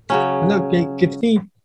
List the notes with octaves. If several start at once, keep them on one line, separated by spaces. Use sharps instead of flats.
C#3 F#3 C#4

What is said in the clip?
مطلب کہ کتنی